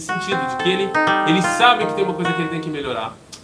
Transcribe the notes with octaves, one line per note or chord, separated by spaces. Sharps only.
F#4
C4
A4
D#4
G3
F4
D#3
F#4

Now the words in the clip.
sentido de que ele ele sabe que tem uma coisa que ele tem que melhorar.